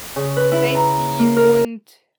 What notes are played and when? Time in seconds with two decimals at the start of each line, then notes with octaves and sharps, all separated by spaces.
0.16 C#3
0.37 B4
0.52 E4
0.75 A#5
1.19 A#3
1.37 A#4